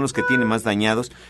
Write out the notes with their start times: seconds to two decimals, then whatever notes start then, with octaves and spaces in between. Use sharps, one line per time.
0.15 B4